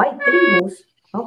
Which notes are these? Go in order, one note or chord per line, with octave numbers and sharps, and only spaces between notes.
C#5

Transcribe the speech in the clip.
hay tribus ¿no?